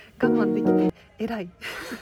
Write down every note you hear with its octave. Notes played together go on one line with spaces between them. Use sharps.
D#3 A#3 F#4 A#4
F#3 D#4 F#4 A#4